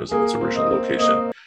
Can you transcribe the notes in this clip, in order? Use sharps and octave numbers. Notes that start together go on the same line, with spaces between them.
A#3 G#4
C4
D#5
C4
A#3 D#5